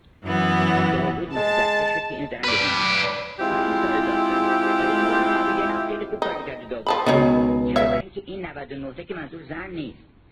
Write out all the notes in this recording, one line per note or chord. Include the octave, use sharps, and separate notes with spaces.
F#2 E3 B3
G#3 A5
B4 D5
G#3 C4 E4 F4 G4
D#4
F3 A5 B5
C#2 B2 D#3 D#4 C#5
C#5 E5 F5